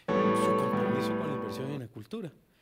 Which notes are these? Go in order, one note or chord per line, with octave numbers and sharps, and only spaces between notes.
A2 G3 B3 A4 C#5
A4 C#5
A2 G3 B3